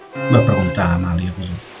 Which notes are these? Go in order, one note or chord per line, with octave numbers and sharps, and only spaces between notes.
C#3 C5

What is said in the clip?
Va preguntar Amàlia Godó.